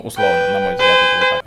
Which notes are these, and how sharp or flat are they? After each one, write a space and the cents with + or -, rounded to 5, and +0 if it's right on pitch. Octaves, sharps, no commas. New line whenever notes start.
B4 +0 G5 +0
C5 -40 G#5 -35